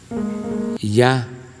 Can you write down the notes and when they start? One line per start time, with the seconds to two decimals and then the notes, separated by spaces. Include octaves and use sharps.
0.11 A#3
0.16 G#3
0.43 A#3
0.51 G#3